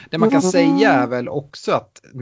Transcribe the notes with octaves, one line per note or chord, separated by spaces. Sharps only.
A3
C#4
F#3
C#4